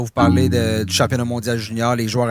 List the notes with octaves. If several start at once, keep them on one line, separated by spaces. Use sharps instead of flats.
F#2 F3 C#4 D4 G#5 F6